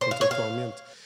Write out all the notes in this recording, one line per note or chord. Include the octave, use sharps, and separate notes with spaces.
C5
F5
C#5
F5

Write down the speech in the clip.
contratualmente